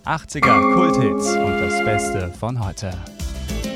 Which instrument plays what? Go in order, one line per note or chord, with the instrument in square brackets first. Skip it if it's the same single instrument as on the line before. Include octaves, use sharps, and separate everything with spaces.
[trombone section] G#3 C#4 [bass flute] C4 [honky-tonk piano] C#6 D6 C7
[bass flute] F4 [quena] F5